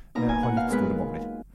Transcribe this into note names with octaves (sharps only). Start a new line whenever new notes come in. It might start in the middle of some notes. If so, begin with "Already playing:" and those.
B2 A#3 D#4 A#5
G#5
F#5
F5
A#2 G#3 B3 B4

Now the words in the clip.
eh, har litt store bobler.